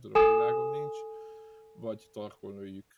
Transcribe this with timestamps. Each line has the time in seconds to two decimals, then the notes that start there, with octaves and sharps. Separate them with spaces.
0.15 A4 G#5 D#6 E7